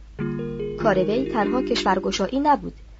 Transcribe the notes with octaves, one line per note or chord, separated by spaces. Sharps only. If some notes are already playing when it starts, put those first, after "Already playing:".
D3 G3 A#3 F4 G#4
A#4
G#4
D#3 G#3 D#4 F4
A#4
G4
F4
G3 D4 F4 G4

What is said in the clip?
کاروی تنها کشورگشایی نبود